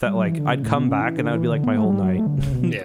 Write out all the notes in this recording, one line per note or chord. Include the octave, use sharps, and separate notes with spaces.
G3
F#3
E3
D3
C#3
A2
B2
C#3
E3
D3
E3
D3
B3
A3
F#3
G3
F#3
A3
D3
C#3
B2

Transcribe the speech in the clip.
that like I'd come back and that would be like my whole night Yeah.